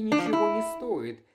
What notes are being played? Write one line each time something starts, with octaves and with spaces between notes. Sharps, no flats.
D4
F3
D4
E4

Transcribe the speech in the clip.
ничего не стоит.